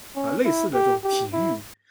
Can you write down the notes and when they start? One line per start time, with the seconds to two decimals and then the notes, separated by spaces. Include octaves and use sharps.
0.16 C#4
0.45 E4
0.74 G4
1.04 G4
1.33 E4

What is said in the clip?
啊。类似的这种体育